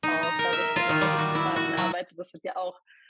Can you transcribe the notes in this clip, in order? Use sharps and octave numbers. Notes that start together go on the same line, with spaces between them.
D#4
A#5
A#4
E5
F4
D#3
G3
F#4
E4
F#4
F#3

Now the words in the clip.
Auch dadurch, dass ich ja mit Primaten arbeite, das sind ja auch